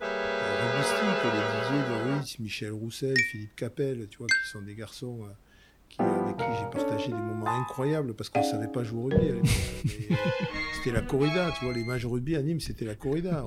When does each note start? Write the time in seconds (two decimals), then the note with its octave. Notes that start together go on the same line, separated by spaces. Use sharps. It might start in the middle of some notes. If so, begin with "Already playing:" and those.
0.02 G3 A#3 G#4 B4 C#5 E5
3.16 A#6 D7
4.29 G6 C7
5.99 F3 G3 B3 E4 G4
6.37 E1 A#4 F5 C#7
6.76 C#4 D4 A4
7.12 F4
7.46 G#5 A5 B5 C6 D#6 A6
8.35 C#4 D#4 G#4 D5 F5 F#5
9.11 B1 A#4 B4
10.11 B4 C5 G#5 A5
10.52 D#3 C#6 A#6 C7
10.88 B3
11.21 E5 G#5 C#6
11.64 C7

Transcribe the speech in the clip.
euh, euh rugbystique, les Didier de Ruiz, Michel Roussel, Philippe Capel, tu vois, qui sont des garçons euh, qui, avec qui j'ai partagé des moments incroyables parce qu'on savait pas jouer au rugby à l'époque. c'était la corrida, tu vois, les matchs rugby à Nîmes, c'était la corrida.